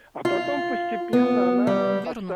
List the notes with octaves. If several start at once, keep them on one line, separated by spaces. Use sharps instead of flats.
F4
B3
G3